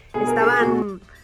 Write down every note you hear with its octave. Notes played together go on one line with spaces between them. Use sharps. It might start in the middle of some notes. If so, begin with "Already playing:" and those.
B2 G#4
A#4
G#4
B2 F#4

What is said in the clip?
estaban